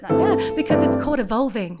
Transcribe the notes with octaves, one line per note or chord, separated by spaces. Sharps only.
G2 E3 A3 C4 A4
G2 E3 A3 C4 D5